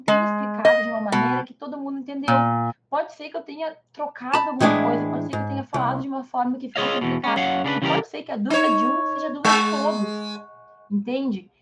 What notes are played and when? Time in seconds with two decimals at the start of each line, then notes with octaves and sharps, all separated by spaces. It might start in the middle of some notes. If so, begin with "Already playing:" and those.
0.08 G#3
0.65 D#5
1.12 B2
2.28 A#2
4.33 A5 B5
4.60 A2 E3 G#3 D4 E4
5.33 G#2
5.74 C2
6.76 F4 G#4 C#5 D#5 F5
7.01 E2 B2
7.24 G#3 C#4
7.36 F#2 C#5 F5 F#5
7.64 C#3 D4 G4 B4
7.82 C#3 E3 G3 F#4 G4 A#4
8.50 D#4 C#5
9.45 G#3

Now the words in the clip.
tenho explicado de uma maneira que todo mundo entendeu. Pode ser que eu tenha trocado alguma coisa, pode ser que eu tenha falado de uma forma que ficou complicado. E pode ser que a dúvida de um seja a dúvida de todos. Entende?